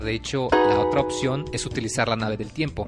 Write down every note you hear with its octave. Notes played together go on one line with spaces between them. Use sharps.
D#4 F#4 G#4 B4